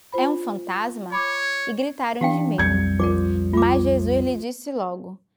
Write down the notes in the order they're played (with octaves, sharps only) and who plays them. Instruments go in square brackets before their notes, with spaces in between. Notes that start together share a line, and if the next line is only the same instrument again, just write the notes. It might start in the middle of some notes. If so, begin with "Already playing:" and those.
[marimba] F4 C5 B5
[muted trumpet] C#5 [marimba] B5 D6
[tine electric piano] E3 D4 [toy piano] G4 F5 G5
[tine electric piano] B1 F2 G3 [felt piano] G6 G#6 C#7
[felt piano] F3 [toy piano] A#4 D5 D6
[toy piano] F4 D6